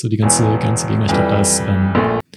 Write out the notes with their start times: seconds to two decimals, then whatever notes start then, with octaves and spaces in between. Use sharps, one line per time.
0.23 E1 E2 E3
1.09 F2 E3 G3
1.95 A#1 A#2 A3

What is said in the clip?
so die ganze, ganze Gegend, ich glaube, da ist, ähm,